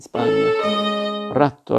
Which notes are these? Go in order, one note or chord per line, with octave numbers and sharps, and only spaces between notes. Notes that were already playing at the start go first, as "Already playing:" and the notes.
C#4 A4
G#3 D#5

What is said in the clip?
Spagna. Ratto,